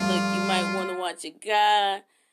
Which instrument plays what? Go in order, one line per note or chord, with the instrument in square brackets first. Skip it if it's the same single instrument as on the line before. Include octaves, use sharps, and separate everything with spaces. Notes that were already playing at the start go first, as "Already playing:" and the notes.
Already playing: [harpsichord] G2 F3 A3 D4 [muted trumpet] F4